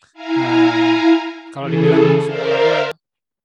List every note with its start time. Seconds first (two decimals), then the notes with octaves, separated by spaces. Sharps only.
0.13 E4 F5 G#5 A#5
1.58 C#3 E3 G#4 A4
2.23 A#4 C5 D5 E5 F5